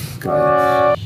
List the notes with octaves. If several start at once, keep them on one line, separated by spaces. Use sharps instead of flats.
C#4 F#4 D5